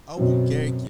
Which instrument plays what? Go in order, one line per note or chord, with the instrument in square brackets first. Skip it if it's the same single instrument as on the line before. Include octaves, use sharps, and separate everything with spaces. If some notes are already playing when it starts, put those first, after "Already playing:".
[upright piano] F#2 F#3 C4 [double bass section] B2